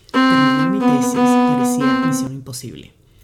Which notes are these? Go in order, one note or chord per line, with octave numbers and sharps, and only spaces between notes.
C4
B3
B3
C4